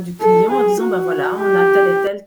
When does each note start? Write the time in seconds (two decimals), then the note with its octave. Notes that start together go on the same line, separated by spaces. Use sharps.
0.21 A4
0.51 G#4
0.81 F#4
1.41 G4